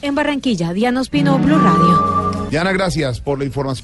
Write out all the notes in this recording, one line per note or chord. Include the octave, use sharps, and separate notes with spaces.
D#3 F#3 D4
F#2 G#3 D6